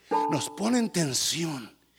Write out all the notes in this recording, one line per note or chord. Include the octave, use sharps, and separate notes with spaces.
D4 A4 A5 B5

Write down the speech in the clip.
nos pone en tensión.